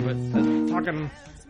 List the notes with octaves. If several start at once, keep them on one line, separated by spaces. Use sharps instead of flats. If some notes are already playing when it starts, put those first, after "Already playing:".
Already playing: B2
A#3 D#4